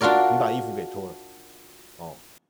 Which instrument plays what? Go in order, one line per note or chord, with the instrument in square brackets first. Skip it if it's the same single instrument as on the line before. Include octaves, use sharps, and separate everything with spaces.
[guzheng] D4 F4 F#4 A#4 D5